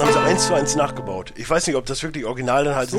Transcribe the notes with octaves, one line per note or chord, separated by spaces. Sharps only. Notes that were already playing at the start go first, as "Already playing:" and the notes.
C3 A3 A4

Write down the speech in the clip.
haben sie eins zu eins nachgebaut. Ich weiß nicht, ob das wirklich original dann halt so.